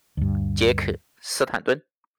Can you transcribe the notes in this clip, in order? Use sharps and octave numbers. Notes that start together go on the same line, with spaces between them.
D2 G2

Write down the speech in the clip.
杰克斯坦顿，